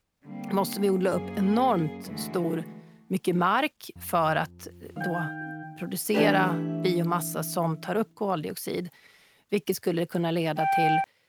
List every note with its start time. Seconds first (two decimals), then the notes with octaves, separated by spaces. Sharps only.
0.25 D3 G3 A#3 C4
1.06 F#2 F#3 A#3 G#4
2.04 D3 E3 G#3 A3 F#4
3.96 F2
4.96 D#3 F5 G5
6.14 E3 A3 D4 E4 G4 B4
10.57 G5